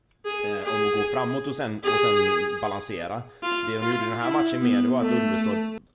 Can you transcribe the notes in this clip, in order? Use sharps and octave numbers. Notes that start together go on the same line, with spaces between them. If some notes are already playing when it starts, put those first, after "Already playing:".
G#4
G#4
G#4
F4
F4
E4
B3
A3